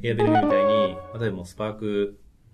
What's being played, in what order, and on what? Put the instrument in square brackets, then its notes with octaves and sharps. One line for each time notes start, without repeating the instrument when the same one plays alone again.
[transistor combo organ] G#4
D#4
F#5
D4
C#5